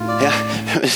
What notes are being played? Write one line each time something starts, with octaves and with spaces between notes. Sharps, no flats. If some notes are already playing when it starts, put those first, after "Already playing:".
Already playing: A2 F4
D5